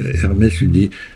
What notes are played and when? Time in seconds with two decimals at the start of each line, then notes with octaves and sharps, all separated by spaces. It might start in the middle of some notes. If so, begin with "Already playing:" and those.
Already playing: C3
0.13 E2
0.61 C3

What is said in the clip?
Hermès lui dit